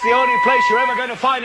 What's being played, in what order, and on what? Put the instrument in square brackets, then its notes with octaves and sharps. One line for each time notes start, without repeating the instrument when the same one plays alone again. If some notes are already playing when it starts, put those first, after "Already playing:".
[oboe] B5